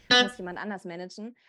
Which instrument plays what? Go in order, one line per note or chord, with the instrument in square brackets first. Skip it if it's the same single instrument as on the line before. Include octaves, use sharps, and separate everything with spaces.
[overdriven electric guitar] B3